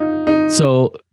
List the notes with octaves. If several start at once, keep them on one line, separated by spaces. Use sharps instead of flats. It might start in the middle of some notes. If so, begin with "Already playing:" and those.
Already playing: D#4 F4
D#4